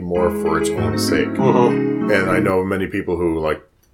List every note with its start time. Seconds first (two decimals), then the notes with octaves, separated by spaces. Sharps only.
0.15 E2 D#3 G#3 E4 G#4
0.45 E4 G#4
0.61 E4 G#4
0.77 G#2 F#3 A3 D#4 F#4
0.92 C4 D#4
1.08 C#4 E4
1.39 C3 E3 G#3
1.62 G#4
1.70 D#4 F#4
2.01 C3 F#3 A3
2.23 E4
2.31 D#4 F#4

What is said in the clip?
more for its own sake. Mm-hmm. And I know many people who like